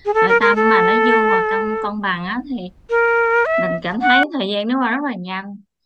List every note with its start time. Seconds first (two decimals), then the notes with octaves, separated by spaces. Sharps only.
0.06 G#4
0.14 A4
0.29 A#4
0.41 A#4
0.56 A4
2.90 A#4
3.46 E5
4.01 F#5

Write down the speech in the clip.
nội tâm mà nó dương và cân cân bằng á thì mình cảm thấy thời gian nó qua rất là nhanh